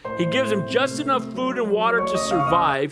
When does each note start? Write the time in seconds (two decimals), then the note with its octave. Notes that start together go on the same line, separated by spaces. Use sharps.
0.05 A2 C5 C6
0.26 A2
0.48 C4
0.70 C3
0.90 A3
1.13 A3
1.34 F#3
1.56 F#3
1.77 F#3
1.98 A3 C#5 C#6
2.15 D#5 D#6
2.20 C#3
2.31 F5 F6
2.40 C#3 C#6
2.47 D#5 D#6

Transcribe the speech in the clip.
He gives him just enough food and water to survive.